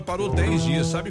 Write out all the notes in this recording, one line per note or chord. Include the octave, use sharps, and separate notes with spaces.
B2
C3
E2
C3
E3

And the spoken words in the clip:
parou 10 dias. Sabe